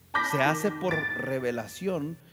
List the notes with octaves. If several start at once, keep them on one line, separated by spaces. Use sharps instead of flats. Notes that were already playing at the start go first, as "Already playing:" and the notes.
A5 B5 D6 G6 A#6 B6
D#3
A6 D7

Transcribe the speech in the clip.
se hace por revelación,